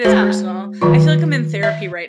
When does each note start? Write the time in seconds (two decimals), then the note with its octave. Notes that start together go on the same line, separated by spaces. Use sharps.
0.04 G#3 F#4 C5 E5
0.82 D#3 F#3 F4
1.63 E5